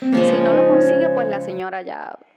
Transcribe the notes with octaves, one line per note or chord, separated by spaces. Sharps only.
C4
C#3 F3 G#3 A#3
C#4
D#4
C#4